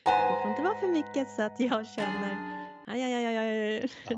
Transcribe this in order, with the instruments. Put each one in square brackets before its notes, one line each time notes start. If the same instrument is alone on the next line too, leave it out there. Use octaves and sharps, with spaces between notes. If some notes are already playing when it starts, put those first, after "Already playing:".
[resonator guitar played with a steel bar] G#2 C5 G#5 [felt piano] B4 F#5 A#5
[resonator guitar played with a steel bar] F#2 D4 G#4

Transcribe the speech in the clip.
Det får inte vara för mycket så att jag känner, aj, aj, aj, aj, Ja.